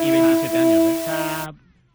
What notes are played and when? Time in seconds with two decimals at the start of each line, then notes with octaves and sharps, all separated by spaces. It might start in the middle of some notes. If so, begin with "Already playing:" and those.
Already playing: E4
0.49 E4
1.05 D#4